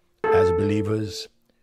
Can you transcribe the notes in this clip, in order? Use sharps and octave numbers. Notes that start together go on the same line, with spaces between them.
A4